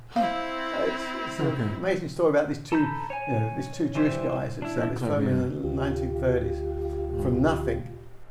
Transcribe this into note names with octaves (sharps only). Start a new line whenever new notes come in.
C4 E4 F5
A4 A#5 B5 G6
C#5 G#5
E3 G3 C5 E5
D4 E4
D2 F4 G4